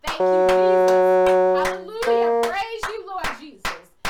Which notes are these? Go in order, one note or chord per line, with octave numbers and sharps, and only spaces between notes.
F#3
A#3